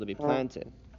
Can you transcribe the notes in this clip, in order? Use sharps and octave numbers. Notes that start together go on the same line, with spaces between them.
D3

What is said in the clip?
to be planted.